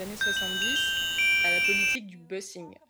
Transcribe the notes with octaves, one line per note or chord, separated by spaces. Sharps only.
G6
F#7
F7
G7
F#7
D7
D7
E7
E7